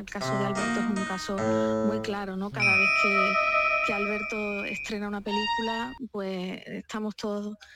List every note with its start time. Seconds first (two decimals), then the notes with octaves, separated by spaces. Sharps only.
0.21 C3
0.55 A#3 D#4 F#4
0.96 D#4
1.38 A2
2.60 D#5 E5 D7 D#7
5.30 A#5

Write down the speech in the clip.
El caso de Alberto es un caso muy claro, ¿no? Cada vez que que Alberto estrena una película, pues estamos todos,